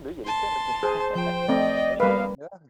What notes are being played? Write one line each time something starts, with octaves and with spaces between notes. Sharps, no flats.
A5 C6
G#4 C5
F3 G5
A3 C4 D5 D#5
G3 A#3 B3 A#4 B4 F5